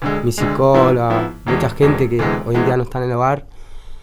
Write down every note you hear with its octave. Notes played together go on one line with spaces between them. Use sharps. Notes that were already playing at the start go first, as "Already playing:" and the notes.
D2 D3 G#3
D2 D3 G#3
G#2 F3 B3 E4
G#2 F3 B3 E4
F1 E2 B2 G#3
F1 E2 B2 G#3
D2 C3 E3 G#3 B3
C3 E3 G#3 B3